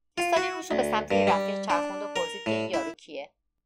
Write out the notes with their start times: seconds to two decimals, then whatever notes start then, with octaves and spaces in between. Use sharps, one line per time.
0.18 F4
0.37 F#4
0.71 D2
1.11 G2
1.27 G3
1.70 D4
2.16 A#4
2.46 A2
2.74 E4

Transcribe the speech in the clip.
استالین روش رو به سمت رفیق چرخوند و پرسید که این یارو کیه؟